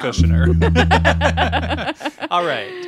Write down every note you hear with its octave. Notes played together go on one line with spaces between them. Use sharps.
E2 E3